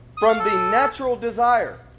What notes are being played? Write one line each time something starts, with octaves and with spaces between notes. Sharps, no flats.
D#6
F5
A4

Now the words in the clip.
from the natural desire,